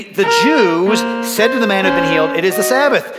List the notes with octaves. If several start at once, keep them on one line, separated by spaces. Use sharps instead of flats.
A#4
A#3 C5
C5
C#4 C5
F#4 D#5